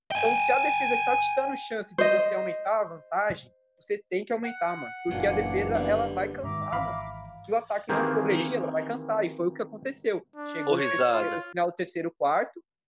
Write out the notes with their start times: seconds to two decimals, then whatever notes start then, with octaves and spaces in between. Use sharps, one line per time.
0.12 G5 G#5
1.98 C5 D#5
4.45 F#5
5.11 F#1 F#2 A#2 E3 F#3 A#3 D4
5.74 D3 G3 B3
6.44 G#2 D3 D#3 E5 A#5 D6
6.73 G#1 E3 F5 B5
7.89 D#3 E3 A#3 C4 G4 G#4
10.36 D4
10.78 C#5
11.09 F4